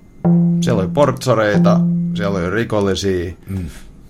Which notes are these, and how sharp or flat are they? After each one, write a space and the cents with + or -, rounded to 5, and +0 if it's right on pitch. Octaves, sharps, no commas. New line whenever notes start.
F3 -35
F3 -25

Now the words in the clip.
siellä oli portsoreita, siellä oli rikollisia, Mm.